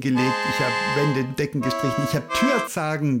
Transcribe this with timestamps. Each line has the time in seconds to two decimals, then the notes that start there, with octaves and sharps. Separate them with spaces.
0.17 G#3 C5 A5
1.62 E4 C#5
2.30 E4 C5 D6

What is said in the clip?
gelegt, ich habe Wände, Decken gestrichen, ich habe Türzagen